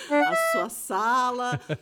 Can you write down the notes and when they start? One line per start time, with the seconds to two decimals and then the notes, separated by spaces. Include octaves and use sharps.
0.11 D4
0.21 F#5
0.31 E5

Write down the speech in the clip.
a sua sala.